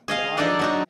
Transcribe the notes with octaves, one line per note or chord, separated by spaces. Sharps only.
G#4 D#5 F5
D4 D#4 A4 D5 F#5
F#3 D#4 F#4